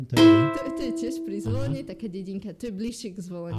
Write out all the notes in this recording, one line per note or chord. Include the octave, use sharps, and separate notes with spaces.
E4 C5 E5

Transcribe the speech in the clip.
To je To, to je tiež pri zvolení, Aha. taká dedinka. To je bližšie k zvoleniu.